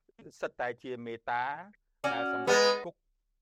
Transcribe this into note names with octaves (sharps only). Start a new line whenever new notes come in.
C#4 F#4 D5
G#3 B3 D#4 B4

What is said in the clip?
សិតតែជាមេតាដែលសម្ដេចគុក